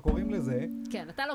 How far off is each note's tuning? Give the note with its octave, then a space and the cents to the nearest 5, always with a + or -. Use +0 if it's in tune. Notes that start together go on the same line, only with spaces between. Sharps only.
A#3 +0 C#4 +40